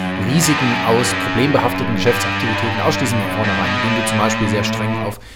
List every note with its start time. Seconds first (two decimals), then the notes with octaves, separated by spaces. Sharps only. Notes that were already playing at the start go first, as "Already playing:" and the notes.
Already playing: F#2
0.28 E2
0.42 F#2
0.58 G2
0.72 F#2
0.87 F#2
0.99 G2
1.12 F#2
2.06 G2
3.25 F#2
3.44 G2
3.64 B2
3.83 A2